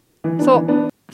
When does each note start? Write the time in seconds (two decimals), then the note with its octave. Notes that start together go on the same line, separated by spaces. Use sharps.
0.24 E3
0.39 B3 D4
0.54 E3
0.68 B3 D4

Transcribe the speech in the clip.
そう。